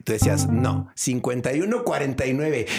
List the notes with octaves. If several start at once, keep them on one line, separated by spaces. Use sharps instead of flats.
G2 D3 C4 D4
C4
A#3
C4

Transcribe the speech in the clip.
Tú decías, no, 51-49.